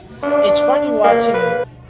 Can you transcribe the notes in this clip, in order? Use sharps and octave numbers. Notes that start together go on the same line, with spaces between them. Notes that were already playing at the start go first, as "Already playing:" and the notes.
D4
A#3
B4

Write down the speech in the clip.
it's funny watching.